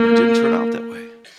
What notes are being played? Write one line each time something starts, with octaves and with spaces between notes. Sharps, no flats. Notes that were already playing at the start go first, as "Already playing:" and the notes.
Already playing: A#3